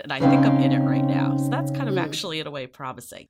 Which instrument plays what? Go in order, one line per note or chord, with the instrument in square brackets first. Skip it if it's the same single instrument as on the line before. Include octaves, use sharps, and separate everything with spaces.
[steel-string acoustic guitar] C#3 C4 C#4 D#4 F5 G5